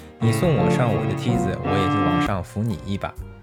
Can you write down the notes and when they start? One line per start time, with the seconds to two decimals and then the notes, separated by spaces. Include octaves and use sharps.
0.21 A2 C#3
0.58 F3 A3 D4
0.94 A2
1.28 F#3 B3 F4
1.64 C#2 D3
1.99 C#3 F3